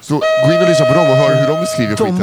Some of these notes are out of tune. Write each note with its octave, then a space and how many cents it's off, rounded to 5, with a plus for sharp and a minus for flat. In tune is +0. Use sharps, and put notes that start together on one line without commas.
D#5 +30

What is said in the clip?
Så gå in och lyssna på dem och hör hur de beskriver De skiten.